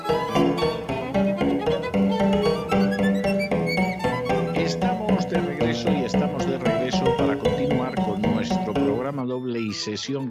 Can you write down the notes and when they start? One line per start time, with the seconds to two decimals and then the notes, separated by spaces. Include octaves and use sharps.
0.09 D#3
0.35 C#2 F4
0.62 D#3
0.89 C3
1.15 G3
1.41 C#2
1.67 D#3
1.94 G2
2.20 G3
2.33 G#4
2.46 D#3
2.72 G2 G4
2.99 G2
3.24 G3
3.52 E2
3.77 F#3
4.04 B2
4.30 E2 G4
4.56 E2
4.82 F#3
5.09 B1
5.35 F3
5.61 A#2
5.87 B1
6.14 B1
6.40 F3
6.66 D2 E4
6.93 F#3
7.06 A#4
7.19 C#3
7.45 D2 B4
7.71 D2
7.97 F#3
8.24 D#2
8.51 F#3
8.76 C#3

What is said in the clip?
Estamos de regreso y estamos de regreso para continuar con nuestro programa doble y sesión